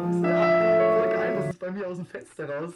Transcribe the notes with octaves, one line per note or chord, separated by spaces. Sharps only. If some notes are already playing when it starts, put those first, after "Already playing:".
Already playing: F3 G#3
D4 E5
E5
A3 E5
C#5
F#3
D3